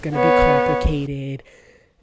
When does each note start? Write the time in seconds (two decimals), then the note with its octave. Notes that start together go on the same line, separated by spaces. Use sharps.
0.15 B3 C#5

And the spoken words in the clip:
going to be complicated.